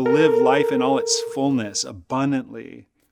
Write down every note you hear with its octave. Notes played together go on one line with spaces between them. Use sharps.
A4 A#4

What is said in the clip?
live life in all its fullness, abundantly,